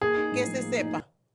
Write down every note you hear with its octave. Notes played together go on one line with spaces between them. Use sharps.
A#3 G#4
D#4
A2
F3
A#3
D#4